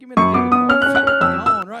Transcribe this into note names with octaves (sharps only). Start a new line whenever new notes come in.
F#2 C#6
B3 D6
B3 D#6
C#4 F6
F#6
C#4
F#6
C#4 F6
F2 E6
E6